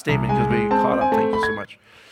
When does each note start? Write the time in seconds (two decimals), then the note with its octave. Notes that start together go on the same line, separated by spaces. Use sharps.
0.09 C2
0.29 G#3 G#5
0.51 G#3
0.71 C4 A5
0.91 C4
1.01 G#5
1.12 A3 A5
1.33 A3 B5
1.43 G#6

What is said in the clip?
statement because we get caught up. Thank you so much.